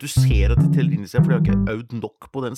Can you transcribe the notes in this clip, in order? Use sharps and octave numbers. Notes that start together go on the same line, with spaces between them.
C3
B1
D3 E3 F3 C#4
D#3 E3 F#3
G#1 G3